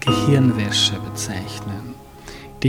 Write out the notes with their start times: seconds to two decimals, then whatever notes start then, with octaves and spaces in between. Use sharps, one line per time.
0.07 G#2 B3 E4 D#6 F7